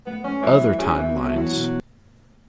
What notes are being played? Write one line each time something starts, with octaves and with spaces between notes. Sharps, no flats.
A3 B3
A3 C#4
E3 F#3
E4
C#3 F#4
E3 B3
F#3 B3
A3
E3 F#3
B2